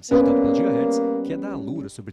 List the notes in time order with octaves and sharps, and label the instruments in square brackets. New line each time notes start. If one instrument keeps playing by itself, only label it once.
[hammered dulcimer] G3 [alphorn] A#3 [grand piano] B3 G4 B4 [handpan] C#4